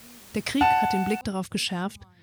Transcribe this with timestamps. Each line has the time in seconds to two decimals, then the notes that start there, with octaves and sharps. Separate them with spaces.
0.61 F#5 A5